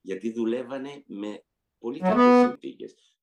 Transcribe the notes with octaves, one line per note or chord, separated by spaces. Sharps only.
F#3
A3
B3